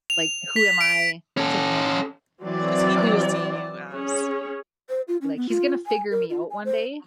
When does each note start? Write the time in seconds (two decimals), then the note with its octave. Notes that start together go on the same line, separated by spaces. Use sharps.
0.10 F7
0.56 B6
0.81 D7
1.37 C#4 A4
2.43 E3 F#3 C4 D5
3.91 C#4 G#4 C#5
4.89 C5
5.08 F4
5.22 C#4
5.37 B3
5.49 F4
5.87 G#5
6.11 A#4
6.30 F4
6.50 G#5
6.65 C5